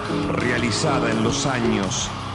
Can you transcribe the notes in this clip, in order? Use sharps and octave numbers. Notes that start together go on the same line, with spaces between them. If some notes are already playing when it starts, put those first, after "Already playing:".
Already playing: G#2
E3 G#3 D4
G#2
E3 G#3 D4
C#3
F#4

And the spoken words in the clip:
realizada en los años